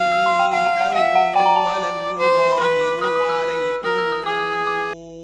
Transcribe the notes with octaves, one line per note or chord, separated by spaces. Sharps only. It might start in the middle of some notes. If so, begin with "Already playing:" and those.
Already playing: F5
E6
C6
G5
F5 F#5
F#5
F#5
E5 F5
F#5
D5 G5
A#5
A5
D6
C5
B5
B4 C6
D6
B4 D#6
D#6
E6
A#4 D#6
E6
D#6
G#4 D6
D#6
D#6
D6